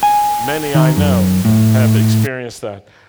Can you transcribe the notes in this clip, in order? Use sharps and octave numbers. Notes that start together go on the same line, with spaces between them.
G#5
D#3
F#2
A2